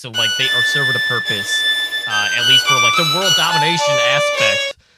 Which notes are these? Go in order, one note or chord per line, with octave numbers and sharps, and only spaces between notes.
F#6
A6
A6
G6
F#6
D6
E6
F#6
A5
D5
C#5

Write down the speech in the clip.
So like they are serving a purpose, uh, at least for like the world domination aspect